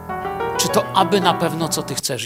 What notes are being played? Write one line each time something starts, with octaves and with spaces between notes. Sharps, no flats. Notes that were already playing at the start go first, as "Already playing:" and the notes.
Already playing: E1
A#1 F#4
G4
A#2 A#4
B4
B2 C#5
F#3 E4
G4
G3 F#4
A#1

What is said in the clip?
Czy to aby na pewno, co ty chcesz,